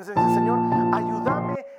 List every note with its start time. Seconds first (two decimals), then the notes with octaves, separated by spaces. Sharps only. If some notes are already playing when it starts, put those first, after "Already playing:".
0.16 A#1 A#2 F3 A5
0.71 A#1 A#2 F3 A5
1.26 A#1 A#2 F3 C6